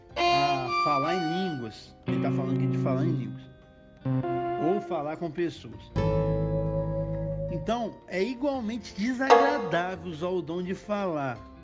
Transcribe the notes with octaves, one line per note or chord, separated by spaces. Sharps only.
F4
D6
F#5
C3 F#3 C4
C3
F4
G#1 E3 A4 C#5
A#3 B3 C#4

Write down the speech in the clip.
a falar em línguas, ele está falando aqui de falar em línguas, ou falar com pessoas. Então, é igualmente desagradável usar o dom de falar